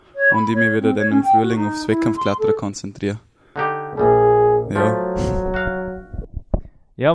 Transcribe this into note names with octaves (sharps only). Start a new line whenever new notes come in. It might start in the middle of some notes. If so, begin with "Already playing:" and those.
C#5
B5
C#5
C4
C#5
C#4
G5
F#4
D#4
E4
C6
A4
D3 D#4 G4
A#1 G3 G#4
F3 F#3 A3
F#4 F5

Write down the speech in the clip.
und ich mich wieder dann im Frühling aufs Wettkampfkletterer konzentriere. Ja. Ja,